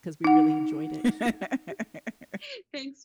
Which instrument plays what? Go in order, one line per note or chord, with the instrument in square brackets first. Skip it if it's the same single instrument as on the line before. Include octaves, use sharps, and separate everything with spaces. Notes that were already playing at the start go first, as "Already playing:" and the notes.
[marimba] D#4 F#5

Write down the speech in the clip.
because we really enjoyed it. Thanks